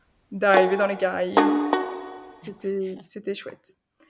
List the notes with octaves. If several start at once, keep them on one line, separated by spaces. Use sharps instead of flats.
F#4 G#5
D4 F#4 G#4
F#4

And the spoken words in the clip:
d'arriver dans les Caraïbes. C'était, chouette.